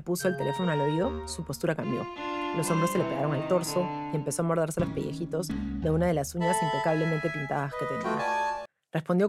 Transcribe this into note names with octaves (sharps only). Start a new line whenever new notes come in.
C#3 G6
A#5
A#4
D#2
F4
D4 F4
G3 C5
C3 E3
D#3
D3
D#3 C4 C#4
C2 G#3 A#3 C#4
D#2
A4 E5 A5 B5
E5 G#5
B4 D#5
A3 F4 F#4 G5
D5 G#5 A5